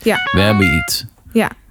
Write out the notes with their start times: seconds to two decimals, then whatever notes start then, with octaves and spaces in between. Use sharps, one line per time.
0.15 F#5
0.27 C#5
0.38 C#4
0.50 F#4
0.62 F5